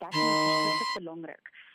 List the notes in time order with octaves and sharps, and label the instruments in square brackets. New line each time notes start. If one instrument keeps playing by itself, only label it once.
[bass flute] D#3 [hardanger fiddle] B5 C6